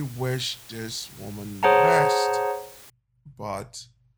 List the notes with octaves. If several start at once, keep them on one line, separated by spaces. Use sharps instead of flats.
G#4 C5 C#5 F#5 A5 A#5